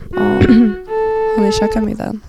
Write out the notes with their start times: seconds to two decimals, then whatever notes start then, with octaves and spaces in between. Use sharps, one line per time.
0.14 F#4
0.89 A4